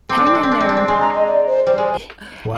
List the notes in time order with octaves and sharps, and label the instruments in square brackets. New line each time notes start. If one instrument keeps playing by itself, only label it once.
[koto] C4 [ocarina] D6
[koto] D4
C4
D4
C4
D4
C4
D4
C4
[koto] G#3 [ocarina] C6
[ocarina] A#5
D#5
D5
C5
[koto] G3 [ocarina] C5
[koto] G#3